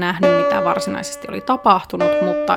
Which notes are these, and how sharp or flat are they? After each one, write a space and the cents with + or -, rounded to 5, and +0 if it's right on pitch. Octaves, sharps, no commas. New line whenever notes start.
D4 -45
D4 +30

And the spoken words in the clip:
nähnyt, mitä varsinaisesti oli tapahtunut, mutta